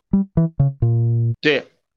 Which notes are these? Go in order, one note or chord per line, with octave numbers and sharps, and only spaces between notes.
G3
E3
C#3
A#2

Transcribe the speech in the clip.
对，